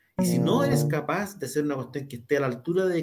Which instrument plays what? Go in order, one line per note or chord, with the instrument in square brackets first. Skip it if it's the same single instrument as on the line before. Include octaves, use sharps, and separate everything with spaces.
[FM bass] F#3
[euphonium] A#2 [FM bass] F3
[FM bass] E3
C#3
D3